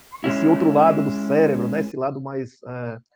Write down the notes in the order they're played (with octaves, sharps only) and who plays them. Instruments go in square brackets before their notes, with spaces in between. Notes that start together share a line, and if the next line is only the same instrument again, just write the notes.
[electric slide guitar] G#3 C#4 E4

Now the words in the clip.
esse outro lado do cérebro, né, esse lado mais uh,